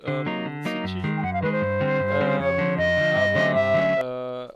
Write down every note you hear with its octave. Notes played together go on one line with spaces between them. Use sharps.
D3
F#3 A#3 D#4
D3
F#3 A#3 D#4
F#2
D#3 G#3
G5
F#2 F#5
F5
D#3 G#3 B4
C5
G2
D3 G3 C4
G2
D3 G3 C4
F2 C#5
D3 F3
F2 D#5
D3 F3
G2
D3 F#3 A3 C#4
G2 E5
D3 F#3 A3 C#4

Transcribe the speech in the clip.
ähm, CG. Ähm, aber